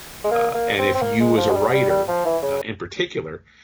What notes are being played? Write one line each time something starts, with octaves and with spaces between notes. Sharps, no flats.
G#3
A#3
A#3
C4
C4
A#3
G#3
F3
G#3
G3
G3
G3
F3
E3
C#3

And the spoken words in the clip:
uh, and if you as a writer uh, in particular